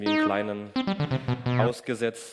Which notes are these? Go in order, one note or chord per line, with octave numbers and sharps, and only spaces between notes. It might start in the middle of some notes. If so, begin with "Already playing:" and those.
D#4
C4
G3
D3
C3
B2
B2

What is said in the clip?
wie im Kleinen ausgesetzt